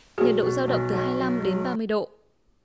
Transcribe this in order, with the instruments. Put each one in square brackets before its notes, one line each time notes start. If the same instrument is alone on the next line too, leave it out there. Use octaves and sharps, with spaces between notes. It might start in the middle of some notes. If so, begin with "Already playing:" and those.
[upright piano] B1 [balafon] F#4 G#4
[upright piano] B2
B1
B1
F#3
F#3